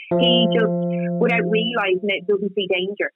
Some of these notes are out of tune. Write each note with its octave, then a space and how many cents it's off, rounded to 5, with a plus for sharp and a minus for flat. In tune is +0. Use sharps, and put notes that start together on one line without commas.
F3 +0 E5 +45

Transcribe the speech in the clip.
he just, without realising it, doesn't see danger.